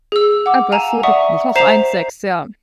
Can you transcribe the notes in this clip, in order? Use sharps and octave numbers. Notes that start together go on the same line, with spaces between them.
G#4 E6
F#5 D6
F5 G#5 A#5 E7
D5 E5 F#5 C#6 D#6
C5 A#5 B6 C7 E7 F7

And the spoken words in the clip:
Bei Foto Nicht Koch 1,6, ja.